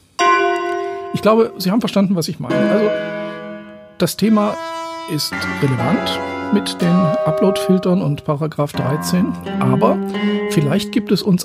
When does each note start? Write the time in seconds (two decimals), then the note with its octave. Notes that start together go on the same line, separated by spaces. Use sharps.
0.19 F4 G4 F5 C6
2.50 E3 G#3
4.24 E4
5.32 F#2 C#4 D4 G4 F6 B6 C7
5.78 F#2 C#4 F4 G#4 B4 E5 F5 G5
6.79 G4 C#5 D#5
8.74 F2
9.46 G3
10.14 G#3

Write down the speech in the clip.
Ich glaube, Sie haben verstanden, was ich meine. Also das Thema ist relevant mit den Upload-Filtern und Paragraph 13, aber vielleicht gibt es uns